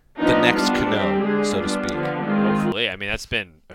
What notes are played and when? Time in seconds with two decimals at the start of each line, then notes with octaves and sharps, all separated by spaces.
0.19 F3 B3 D4 D#4
0.53 G3 B3 D4 F4
0.87 G3 C4 G4
1.21 D3 G#3 D4 G#4
1.56 G3 B3 D4 F4
1.90 D3 F3 B3 D4
2.24 D#3 G#3 C4 F4